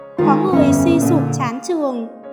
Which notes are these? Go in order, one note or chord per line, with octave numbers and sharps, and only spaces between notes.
D#3 G#3 F4
G1 F2 C#4 E5
A#2 D3